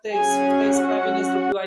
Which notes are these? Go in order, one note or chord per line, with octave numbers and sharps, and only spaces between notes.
F#3 C#4 G#4 G#5
F#4 F#5